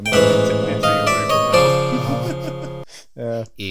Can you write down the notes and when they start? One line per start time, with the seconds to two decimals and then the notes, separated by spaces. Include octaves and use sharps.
0.06 G5
0.12 A1 G#2 E3 E5 F#5
0.83 D#5 F5
1.07 D5 E5
1.30 C#5 D#5
1.53 C#3 F3 C5 D5